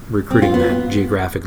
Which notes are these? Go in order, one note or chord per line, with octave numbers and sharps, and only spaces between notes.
C4
F4
B3